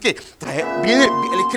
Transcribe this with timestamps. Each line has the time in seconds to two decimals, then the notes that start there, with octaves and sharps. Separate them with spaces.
0.60 A#2 C#3 B3 E5
0.97 C6
1.28 C6